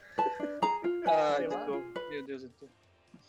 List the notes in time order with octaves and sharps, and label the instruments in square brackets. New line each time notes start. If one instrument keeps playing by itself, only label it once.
[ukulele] B4 A5
D4
G#4 A#5
F4
B4 G#5
D4
G#4
F4
B4